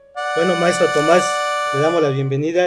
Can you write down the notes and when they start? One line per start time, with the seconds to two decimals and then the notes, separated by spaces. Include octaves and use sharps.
0.17 D5 F#5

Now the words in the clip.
Bueno, maestro Tomás, le damos la bienvenida.